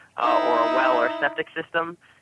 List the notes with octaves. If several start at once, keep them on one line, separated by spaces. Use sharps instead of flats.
D#4 E4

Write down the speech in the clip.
uh, or a well or a septic system,